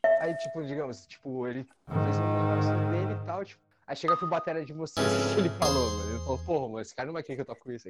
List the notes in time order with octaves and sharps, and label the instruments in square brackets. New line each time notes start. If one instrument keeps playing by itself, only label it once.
[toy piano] E5
[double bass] G#2 D#3
[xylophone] D#6
[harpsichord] F2 C#3 E3 [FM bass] G#2
[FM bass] E2 [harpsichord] G#4 C5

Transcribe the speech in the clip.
aí, tipo, digamos, tipo, ele fez um negócio dele e tal, tipo, aí chega pro batera de vocês, o que, que ele falou, mano? Ele falou, porra, mano, esse cara não vai querer que eu toque isso.